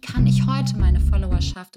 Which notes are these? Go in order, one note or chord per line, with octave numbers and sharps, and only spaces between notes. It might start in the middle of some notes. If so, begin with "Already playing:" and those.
C3 G3
F1 C#2
E2 C#3